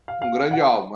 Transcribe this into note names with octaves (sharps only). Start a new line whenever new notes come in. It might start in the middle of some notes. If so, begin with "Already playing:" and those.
F5
F5
F#5